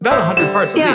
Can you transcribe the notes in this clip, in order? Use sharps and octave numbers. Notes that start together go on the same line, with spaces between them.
A2 C5 E5
D3 G3 E7